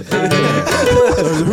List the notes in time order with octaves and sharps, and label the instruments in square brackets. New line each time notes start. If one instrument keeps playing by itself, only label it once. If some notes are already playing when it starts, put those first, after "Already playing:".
[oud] F#3
D3
F2
B4